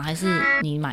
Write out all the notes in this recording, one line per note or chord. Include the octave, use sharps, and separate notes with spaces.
E4
C#4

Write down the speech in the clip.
还是你买？